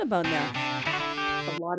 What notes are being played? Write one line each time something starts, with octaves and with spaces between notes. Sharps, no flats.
B2 C4
C3 D4
D3 E4
F#4
E4
G4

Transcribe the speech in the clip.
about that? A lot